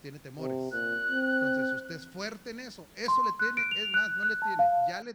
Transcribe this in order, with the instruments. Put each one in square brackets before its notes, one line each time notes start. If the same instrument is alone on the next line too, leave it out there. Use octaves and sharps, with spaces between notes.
[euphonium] C3
[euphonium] A#2 [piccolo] F#6
[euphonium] C4
[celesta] C6
F#6
D7
F7
F#6
F#6
A5
F5